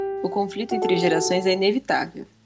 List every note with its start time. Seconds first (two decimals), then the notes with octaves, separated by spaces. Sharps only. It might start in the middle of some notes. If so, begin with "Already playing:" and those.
Already playing: G4
0.71 F#4
0.82 A4
0.92 G4
1.03 F#4
1.13 A4